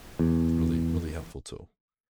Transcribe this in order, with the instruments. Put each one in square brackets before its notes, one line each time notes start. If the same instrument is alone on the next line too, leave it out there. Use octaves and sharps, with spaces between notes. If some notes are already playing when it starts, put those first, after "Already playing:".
[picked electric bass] E2